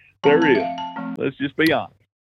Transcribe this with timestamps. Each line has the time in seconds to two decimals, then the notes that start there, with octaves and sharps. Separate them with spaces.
0.24 F3 A3 C4 A5
0.42 A5
0.55 E5
0.60 F5
0.78 A5
0.96 F3 A3 C4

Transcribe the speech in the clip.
there is. Let's just be honest.